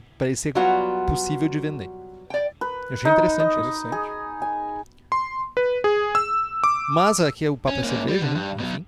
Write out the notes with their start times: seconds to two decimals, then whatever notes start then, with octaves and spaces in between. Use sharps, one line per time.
0.55 F#3 G3 B3 F4 F#4
2.30 D5 G5
2.61 B4
3.05 D#4
3.40 D#5
3.92 G#4
4.42 G#5
5.12 C6
5.57 B4
5.84 G#4
6.15 E6
6.64 D6
7.68 C#4
7.84 A#3 C#4
8.09 G3
8.22 D3
8.35 G2
8.59 B2 F#3